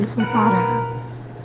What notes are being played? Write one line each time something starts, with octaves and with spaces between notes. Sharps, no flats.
A#4 B4 F#5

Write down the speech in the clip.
ele foi parar.